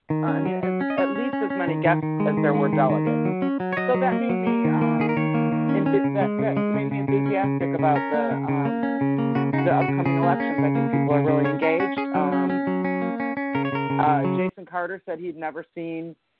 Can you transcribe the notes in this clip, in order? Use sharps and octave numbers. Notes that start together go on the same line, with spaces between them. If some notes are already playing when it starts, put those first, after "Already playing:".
D#3
C#4
F#3
F#3
C#4
D#5
C#4 C#5
C#4
C#4
C#4
D#3
D#3
D#3
G#3
D#3
G#3
D#3
D#3
A#3
F#3
C#4
F#3
C#5
F#3 D#5
F#3
A#3
F#3
A#3
D#3
A#3
D#3 G#4
A#4
D#3 C#5
A#3
D#3
C#4
C#4
C#3
G#3
C#3
G#3
C#3
C#3
C#3
C#4
C#3
C#3
C#3
C#4 A#4
A#3
C#3
C#3
A#3
C#4
C#3
A#3
C#3 F#4
C#3 D#4
F#4
C#3
F#4
C#3
C#3 G#4
A#3
C#4
C#3
A#3
C#3
C#3
C#3
C#4 C#5
C#4 A#4
C#4 F#4
C#4 G#4
F#3
C#4
C#4
F#3
C#4
A#3
C#4
C#4
C#3 A#4
C#5
C#3 A#4
C#3
C#3
F#3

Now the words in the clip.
Uh, I mean, as at least as many guests as there were delegates. So that made me um, enth- that that made me enthusiastic about the um, the upcoming elections. I think people are really engaged. Um, uh, Jason Carter said he'd never seen